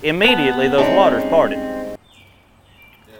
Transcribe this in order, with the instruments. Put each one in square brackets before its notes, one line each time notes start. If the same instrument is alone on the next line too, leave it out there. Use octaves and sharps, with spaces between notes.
[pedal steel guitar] B3 [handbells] B4 A5
[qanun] G3 G#3 D#4 [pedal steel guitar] C4 [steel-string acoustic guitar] C#4 [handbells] D5 E5 A5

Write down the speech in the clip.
Immediately those waters parted.